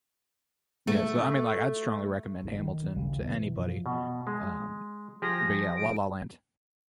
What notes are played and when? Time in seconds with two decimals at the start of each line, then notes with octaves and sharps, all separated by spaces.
0.87 A3
2.43 F#1 E2 D3
2.58 D#3
2.95 A1 D#2 C#3 G3
3.21 B2 E3 B3
3.56 F#2 F3
3.86 B2
4.27 G#3
5.22 F3 G4 G#4 A#6
5.77 D7